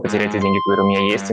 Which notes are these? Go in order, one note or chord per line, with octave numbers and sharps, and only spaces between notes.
G#2
C6
G2